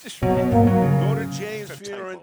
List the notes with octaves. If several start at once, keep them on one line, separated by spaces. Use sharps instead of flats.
B2 F#3
B2
G#2 A#3
F#3
C#3